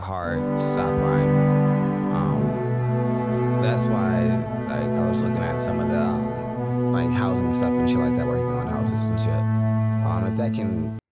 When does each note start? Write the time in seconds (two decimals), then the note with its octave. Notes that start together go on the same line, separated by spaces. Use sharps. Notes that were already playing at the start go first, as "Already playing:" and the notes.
0.22 D3 G3 B3
2.34 B2 A3
4.46 B2 A3
6.58 B2 B3
8.69 A2 A3